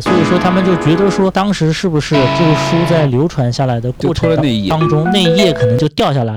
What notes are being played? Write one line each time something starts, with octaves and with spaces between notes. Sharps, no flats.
A#2 G#3 B3 D4 E4 G#4
C#3 E4
D5
F4
A3
B4
E5
B4